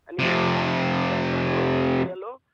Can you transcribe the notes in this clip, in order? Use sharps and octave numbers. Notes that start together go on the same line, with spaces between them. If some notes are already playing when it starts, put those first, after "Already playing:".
F2 C3